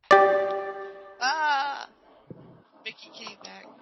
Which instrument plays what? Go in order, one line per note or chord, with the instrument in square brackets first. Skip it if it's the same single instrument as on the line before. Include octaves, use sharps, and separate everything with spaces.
[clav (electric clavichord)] G4 D5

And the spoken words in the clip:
Ah Mickey came back.